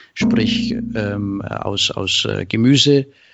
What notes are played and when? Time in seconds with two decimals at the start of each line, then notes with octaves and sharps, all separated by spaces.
0.20 B1 G#3 A#3 C4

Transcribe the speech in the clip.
sprich ähm, aus, aus äh, Gemüse